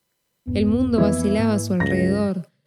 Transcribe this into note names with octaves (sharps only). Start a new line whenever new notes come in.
E1 G2 B3
F2 E3 F3 A#3 E4
G#2 A#3
C#2 G2 F#3 A#6